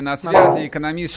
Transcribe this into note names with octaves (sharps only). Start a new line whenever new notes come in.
C#2 B2 F#3 A#3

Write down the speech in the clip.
на связи, вопрос. экономист,